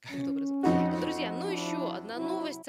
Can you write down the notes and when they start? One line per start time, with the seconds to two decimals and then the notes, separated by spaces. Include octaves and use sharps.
0.11 C#4
0.63 F2 D#4 F#4
1.46 F3 D4 E4
2.16 C3 F#3 E4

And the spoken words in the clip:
каким-то образом. Может. Друзья, ну еще одна новость,